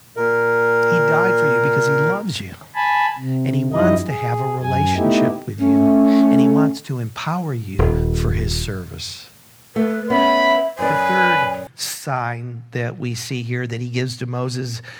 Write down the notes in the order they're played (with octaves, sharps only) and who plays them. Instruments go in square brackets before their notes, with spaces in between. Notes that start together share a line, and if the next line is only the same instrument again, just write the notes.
[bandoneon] A#2 A#4
[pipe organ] G#5 A5 B5
C3
F#2 F3 G3 D#4 E4 D#5
G#4
F#2 G#5
A3 B3 D#4 E4 G4
[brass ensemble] A3 [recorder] C#4
[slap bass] D#1
[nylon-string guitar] A3 [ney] B4
[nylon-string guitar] B3 C#4 [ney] E5 [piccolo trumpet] B5
[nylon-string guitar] F#2 D5 [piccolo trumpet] B4 [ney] G#5